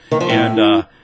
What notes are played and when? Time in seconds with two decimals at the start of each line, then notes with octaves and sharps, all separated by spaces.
0.11 D#3
0.20 F3
0.29 A2